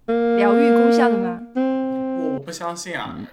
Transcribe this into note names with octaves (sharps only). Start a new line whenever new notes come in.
A#3
C4